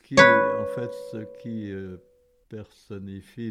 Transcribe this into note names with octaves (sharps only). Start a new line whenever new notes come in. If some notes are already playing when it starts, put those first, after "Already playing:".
B4 C#5